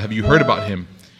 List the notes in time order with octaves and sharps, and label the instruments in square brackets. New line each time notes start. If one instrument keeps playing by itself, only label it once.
[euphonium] G#3 [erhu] E5